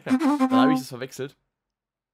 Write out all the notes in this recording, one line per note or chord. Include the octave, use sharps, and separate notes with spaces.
C4
E4
C4
D4
C4
C4